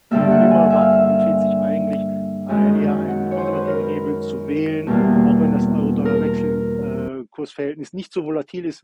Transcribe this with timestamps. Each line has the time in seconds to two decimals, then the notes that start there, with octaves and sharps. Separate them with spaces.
0.11 G2 D3 G3 A#3 E5
0.31 F#5
0.51 G#5
0.70 E5
0.81 F5
0.93 E5
2.49 F#2 D#3 G#3
3.08 F#5
3.31 C#5
3.38 C5
3.53 B4
3.68 A#4
4.87 E2 B2 G3 A#3
6.05 A#4